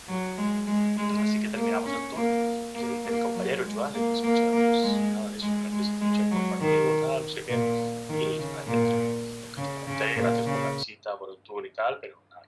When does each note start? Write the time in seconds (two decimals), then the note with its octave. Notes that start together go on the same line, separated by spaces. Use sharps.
0.08 F#3
0.38 G#3
0.67 G#3
0.97 G#3
1.56 A#3
1.86 C#4
2.16 A#3
2.75 A#3
3.05 A#3
3.34 F#3
3.64 G#3
3.94 A#3
4.23 A#3
4.53 A#3
4.83 G#3
5.42 G#3
5.71 G#3
6.01 G#3
6.31 F#3
6.61 D#3
7.50 A#2
8.09 D#3
8.39 C#3
8.68 A#2
9.57 C#3
9.87 C#3
10.16 A#2
10.46 C#3